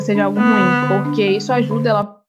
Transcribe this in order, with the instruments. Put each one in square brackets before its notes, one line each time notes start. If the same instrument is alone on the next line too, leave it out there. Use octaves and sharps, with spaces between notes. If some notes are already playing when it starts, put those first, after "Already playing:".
Already playing: [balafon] D3
D4
[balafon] G#3 [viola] B3
[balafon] D3
D3
D4
G#3
D3
D3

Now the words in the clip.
seja algo ruim, porque isso ajuda ela,